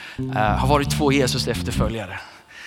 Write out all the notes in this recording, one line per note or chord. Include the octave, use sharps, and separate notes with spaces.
C3
B1
D2
F2
F#1 C2 F#2